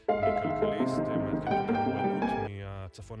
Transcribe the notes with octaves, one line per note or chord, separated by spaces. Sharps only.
G#3 F5
G#3 E5
F5
D#3
G#3
C3
D#3
D#3
D#3
F#5
G3 G5
A#3
G5
C3
G5
G3
A#3 G#5